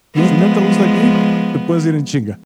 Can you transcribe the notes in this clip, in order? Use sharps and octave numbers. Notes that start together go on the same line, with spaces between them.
F3 G#3 B3